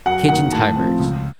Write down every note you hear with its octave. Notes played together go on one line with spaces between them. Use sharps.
F#2 F#5
D#3 A#3 F#5
A2 A5
F3 C4
C#2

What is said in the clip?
kitchen timers.